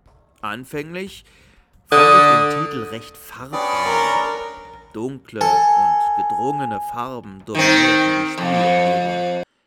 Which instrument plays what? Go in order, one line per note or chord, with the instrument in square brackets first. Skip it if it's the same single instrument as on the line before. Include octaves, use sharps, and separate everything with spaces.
[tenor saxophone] D3 [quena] D#6
[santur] B3 G5 D#6 [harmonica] C#4 D4 D5
[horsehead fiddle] A#4 [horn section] A#5
[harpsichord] A4 [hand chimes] G#5
[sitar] D#3 C4
F2